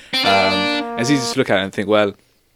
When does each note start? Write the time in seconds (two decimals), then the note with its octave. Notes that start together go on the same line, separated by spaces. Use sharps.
0.14 C4
0.25 A#3 D4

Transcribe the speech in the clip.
Um, it's easy to look at it and think, "Well,